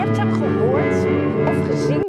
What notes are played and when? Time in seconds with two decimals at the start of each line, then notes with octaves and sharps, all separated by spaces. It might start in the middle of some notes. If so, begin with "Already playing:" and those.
Already playing: A2 D3 A3
0.10 A3
0.25 F#3
0.41 G2 D3
0.56 D3
0.72 F#2 D3
0.88 F#3
1.03 G2 A3
1.18 D3
1.35 F#2 D3
1.50 D3
1.66 F#2 D3
1.82 D3